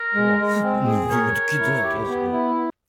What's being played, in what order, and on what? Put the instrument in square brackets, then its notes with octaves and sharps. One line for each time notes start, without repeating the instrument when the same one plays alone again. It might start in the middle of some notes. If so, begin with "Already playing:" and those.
Already playing: [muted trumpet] A#4
[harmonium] G#3
G#3
C4
G#4
[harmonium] A#4 [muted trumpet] C#5
[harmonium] A#4
E4
G4
B3
E4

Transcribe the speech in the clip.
聞いてきてさ、